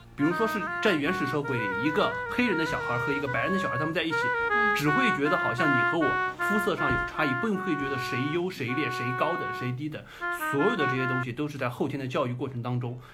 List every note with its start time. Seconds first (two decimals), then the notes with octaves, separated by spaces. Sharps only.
0.20 F4
0.31 D#4
0.59 D#4
0.68 F4
1.07 F#4
1.44 A#4
1.58 B4
1.72 A#4
1.85 B4
1.99 A#4
2.11 B4
2.26 A#4
2.40 B4
2.52 A#4
2.66 B4
2.80 A#4
3.27 B4
3.35 C#5
4.11 A#4
4.22 B4
4.34 A#4
4.50 G#4
4.87 F#4
5.25 F4
5.59 F#4
5.64 F4
6.01 F#4
6.40 F4
6.79 F4
7.17 F4
7.54 F#4
8.69 F#4
10.22 F4
10.40 D#4
10.59 F4
10.78 F#4
10.98 F4